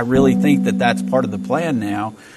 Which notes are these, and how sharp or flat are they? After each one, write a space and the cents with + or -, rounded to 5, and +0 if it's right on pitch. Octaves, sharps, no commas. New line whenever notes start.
G3 -35 B3 +10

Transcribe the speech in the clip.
really think that that's part of the plan now.